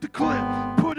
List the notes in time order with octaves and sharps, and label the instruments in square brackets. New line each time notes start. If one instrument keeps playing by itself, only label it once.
[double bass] G#1 B3 [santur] C5 G5